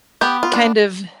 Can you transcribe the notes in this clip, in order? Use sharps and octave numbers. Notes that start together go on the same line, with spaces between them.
B3 G4
F4
D4